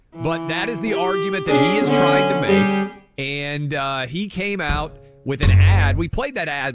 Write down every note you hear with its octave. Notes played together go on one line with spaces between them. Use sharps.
E3
G4
C#4 D4 G#4
D3 B3 C#4
G3 G4 G#4
C#3
F#1